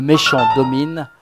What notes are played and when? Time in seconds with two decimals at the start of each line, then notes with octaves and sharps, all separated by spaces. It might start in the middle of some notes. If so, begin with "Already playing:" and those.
0.14 C#6
0.26 F6
0.38 A5
0.50 A#5
0.62 A#5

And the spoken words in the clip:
méchant domine,